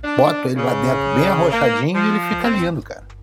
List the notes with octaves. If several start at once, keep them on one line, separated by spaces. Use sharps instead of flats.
D4
C#3
A#3
F3
C4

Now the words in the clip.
boto ele lá dentro bem arrochadinho e ele fica lindo, cara